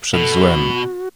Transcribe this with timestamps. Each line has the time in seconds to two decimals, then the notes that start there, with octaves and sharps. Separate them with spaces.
0.14 B2 A4
0.52 F#4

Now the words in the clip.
przed złem,